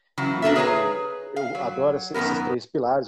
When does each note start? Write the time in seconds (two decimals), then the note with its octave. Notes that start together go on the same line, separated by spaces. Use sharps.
0.18 C#3 E3 F#3
0.42 A#3 D4 A4 E5
0.56 G#4 B4 C#5 G#5 A#5
1.36 F5
1.55 F#3
2.14 F#2 D#3 E3 B3 A#4